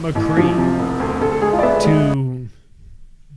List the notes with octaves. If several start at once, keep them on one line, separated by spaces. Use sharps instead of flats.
A1
F3
C3
E1
D2
D2 A4
A4
G#3 G#4
F4
D5
B3 E5
G#3